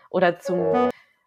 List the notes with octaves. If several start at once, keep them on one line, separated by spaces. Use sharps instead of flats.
C#5
F#2
B3